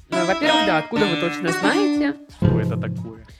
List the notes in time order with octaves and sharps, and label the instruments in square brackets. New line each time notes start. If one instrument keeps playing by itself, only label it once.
[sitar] E4
A#3 D#4
D3
F#4
D4
[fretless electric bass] G#2 C3 E3 F3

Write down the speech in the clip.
Во-первых, да, откуда вы точно знаете. Что это такое?